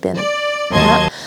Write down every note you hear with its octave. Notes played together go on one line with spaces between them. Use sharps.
D5
D#2 F#3 D#5 A5 C6 G#6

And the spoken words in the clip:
bin? Ja?